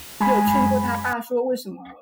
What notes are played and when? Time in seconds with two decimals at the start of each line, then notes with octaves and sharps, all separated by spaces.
0.20 G#3 G#5 B5
0.47 F#2
0.72 F#2